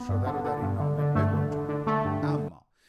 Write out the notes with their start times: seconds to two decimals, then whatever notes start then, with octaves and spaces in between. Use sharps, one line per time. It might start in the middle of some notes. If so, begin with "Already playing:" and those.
Already playing: B3
0.09 G2
0.26 D3
0.44 D3
0.62 G2
0.80 D3
0.98 D3
1.15 G2 A3
1.33 D3
1.51 D3
1.69 D3
1.86 D3 A3
2.05 G2
2.22 D3